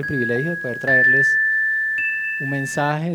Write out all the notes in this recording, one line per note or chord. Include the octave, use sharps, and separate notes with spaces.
G#6
A6
E7